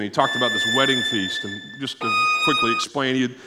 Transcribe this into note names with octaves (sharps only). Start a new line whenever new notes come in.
A6
D#6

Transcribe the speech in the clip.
he talked about this wedding feast. And just to quickly explain, he,